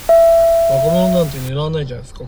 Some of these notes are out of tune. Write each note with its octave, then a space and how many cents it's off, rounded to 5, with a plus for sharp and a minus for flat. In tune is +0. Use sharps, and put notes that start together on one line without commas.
E5 +20